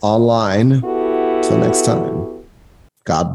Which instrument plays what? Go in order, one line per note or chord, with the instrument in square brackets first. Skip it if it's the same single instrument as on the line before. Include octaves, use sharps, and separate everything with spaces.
[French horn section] B3 E4 F#4 G4 A4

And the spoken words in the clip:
online, until next time, God